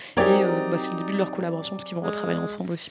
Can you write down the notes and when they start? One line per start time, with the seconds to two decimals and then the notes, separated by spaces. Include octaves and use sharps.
0.17 F#3 C4 D#4 G4 G#4 A#4 C#5 D5
2.03 G#3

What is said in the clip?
Et euh, bah, c'est le début de leur collaboration parce qu'ils vont retravailler ensemble aussi